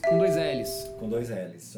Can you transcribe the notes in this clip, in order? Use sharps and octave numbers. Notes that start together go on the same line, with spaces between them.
G4 E5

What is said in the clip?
Com dois L's. com dois L's.